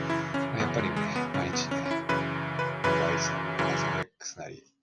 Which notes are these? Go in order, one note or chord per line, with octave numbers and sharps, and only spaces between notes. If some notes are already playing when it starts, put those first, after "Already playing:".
Already playing: F#2 C#3 E3
E4
C#4
F#2 C#3 E3 B3
G#3
G#3
B3
F#2 C#3 E3 C#4
B3
C#4
C#4
E4
F#2 C#3 E3 B4
B4
F#2 C#3 E3 B4
F#2 C#3 E3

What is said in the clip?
まあ、やっぱりね、毎日ね、ウーバーイーツなり、アマゾンフレックスなり、